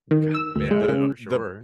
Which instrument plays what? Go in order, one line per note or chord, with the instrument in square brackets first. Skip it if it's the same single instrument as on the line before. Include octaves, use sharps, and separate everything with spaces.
[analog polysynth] D#3
E6
D2
G#3
C#3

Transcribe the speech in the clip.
God, man, yeah, the, for sure.